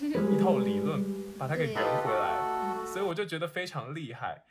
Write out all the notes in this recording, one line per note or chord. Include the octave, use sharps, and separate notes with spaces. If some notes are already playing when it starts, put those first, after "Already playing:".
G3 G#3 G#4 B4
D#4 F4 G4 A4 B4 D#5
A3 F#4 A4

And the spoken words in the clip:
一套理论，把它给圆回来。嗯，所以我就觉得非常厉害。